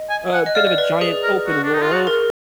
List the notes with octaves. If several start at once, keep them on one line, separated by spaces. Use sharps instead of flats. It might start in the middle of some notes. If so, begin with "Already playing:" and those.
Already playing: D#5
G#5
F#5
D#5
D5 F5
D5
B4
G#4
A#4
F#4
D4
D#4
F4
F#4 G#4
A#4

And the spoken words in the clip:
a bit of a giant open world